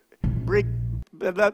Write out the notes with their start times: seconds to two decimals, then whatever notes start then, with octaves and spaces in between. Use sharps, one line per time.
0.24 A#1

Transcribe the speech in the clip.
bring,